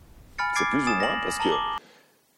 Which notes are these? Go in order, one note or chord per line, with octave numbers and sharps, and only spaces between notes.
G#5 B5 F6 A6 C#7
D6 G#6 A6 C7 D7
G#5 D#6 A6 E7
A#6 F#7
A5 A#5 F#7 G7
D6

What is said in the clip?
C'est plus ou moins parce que